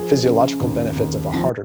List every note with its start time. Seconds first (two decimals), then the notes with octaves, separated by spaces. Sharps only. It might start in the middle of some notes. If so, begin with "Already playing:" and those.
Already playing: F3 G#4
0.25 C#3
0.61 D#2
0.97 D#2
1.33 F3